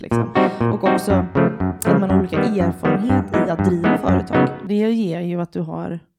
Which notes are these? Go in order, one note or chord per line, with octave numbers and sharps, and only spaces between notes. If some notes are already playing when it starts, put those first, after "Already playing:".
A#2
G3 C4 D#4 F#4
A#2
G3 C4 D#4 F#4
F#2
C#3 F3 A3
F#2
C#3 F3 A3
F#2
D#3 G3 B3
F#2
D#3 G3 B3
G2
E3 G#3 B3 D#4
G2
E3 G#3 B3 D#4
F#2
C#3 F#3 B3 D#4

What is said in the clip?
Liksom? Och också att man har olika erfarenhet i att driva företag. Det ger ju att du har,